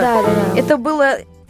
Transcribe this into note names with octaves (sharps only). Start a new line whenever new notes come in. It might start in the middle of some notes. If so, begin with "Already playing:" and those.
B4
A2 F3 G#3 A4